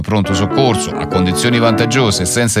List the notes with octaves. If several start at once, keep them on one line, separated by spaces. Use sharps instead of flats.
D4
D3 C#4
A3 E4
A3 F#4
D3 G#4
D3 A4
A3 F#4
A3 D4
E4
D3 D4
G#3
B2